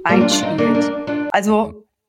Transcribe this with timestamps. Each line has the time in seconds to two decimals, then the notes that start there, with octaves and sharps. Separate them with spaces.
0.09 G3 A#3
0.21 D4 F4
0.31 D4 F4
0.43 C4 D#4
0.58 A#3 D4
0.75 A#3 D4
1.07 D4 F4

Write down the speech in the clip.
einspielt. Also